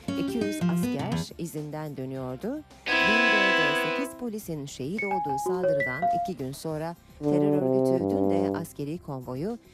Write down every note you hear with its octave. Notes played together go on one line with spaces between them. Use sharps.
C#4
G4
D#4
F3
B3
C3
E2
B3 C4 E4 G#6
C#7
G#5
G#5
F#4
C#5
B6
F5
D3
C3
G2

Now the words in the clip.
200 asker izinden dönüyordu. Bingöl'de 8 polisin şehit olduğu saldırıdan 2 gün sonra terör örgütü dün de askeri konvoyu